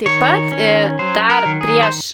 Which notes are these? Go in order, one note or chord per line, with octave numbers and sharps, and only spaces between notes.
D#3 C#5
C#4
F#3 C5
A#4
D#3
G#4
C5